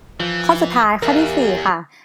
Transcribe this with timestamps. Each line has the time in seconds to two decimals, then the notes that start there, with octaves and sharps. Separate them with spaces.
0.20 E3 F3
1.02 E2 G3 A#4 E5 F5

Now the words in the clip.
ข้อสุดท้ายข้อที่ 4 ค่ะ